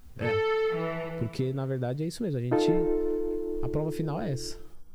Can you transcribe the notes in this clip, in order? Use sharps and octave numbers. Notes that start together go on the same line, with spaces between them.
A4
E3
D#4 F4 A4